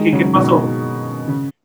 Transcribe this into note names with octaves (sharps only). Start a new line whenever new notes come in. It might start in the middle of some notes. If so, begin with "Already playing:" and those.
Already playing: D#3 G#3
C#3 F#3
B2 D#3
C#3